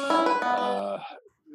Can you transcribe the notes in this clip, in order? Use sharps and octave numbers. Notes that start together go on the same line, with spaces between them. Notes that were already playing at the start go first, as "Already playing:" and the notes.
Already playing: C#4
E4
B4
B3
B3